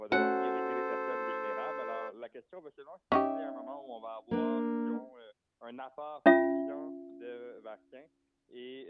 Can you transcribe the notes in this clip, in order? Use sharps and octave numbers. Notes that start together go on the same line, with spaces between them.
A3 C#4 F#4 A4 C5 F#5
C#4 D#4 G4 E5
A#3 D4
C#4 F4 E5